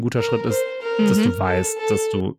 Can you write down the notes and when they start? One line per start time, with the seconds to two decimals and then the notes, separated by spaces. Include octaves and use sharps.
0.17 A#4
0.49 C5
0.82 A#4
1.46 A4
1.78 A4